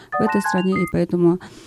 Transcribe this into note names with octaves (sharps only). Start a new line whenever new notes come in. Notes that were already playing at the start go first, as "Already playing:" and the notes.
D5 F#5 D#6 A6
A5 C6 F#6 A#6 E7
G#5 A5 C6 F#6 G#6
F7
D#6 C7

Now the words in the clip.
в этой стране, и поэтому